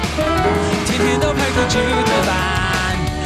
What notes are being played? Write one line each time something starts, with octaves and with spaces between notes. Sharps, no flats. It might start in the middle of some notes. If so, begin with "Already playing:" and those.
D#4
E4
F#4
F#2 D#3 G#3 G#4
E1 D#2 C#3 G#4
G#1 G#2 F#3 B4
B4
A4
F#1 F#2 E3 C#5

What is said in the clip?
天天都排骨鸡腿饭。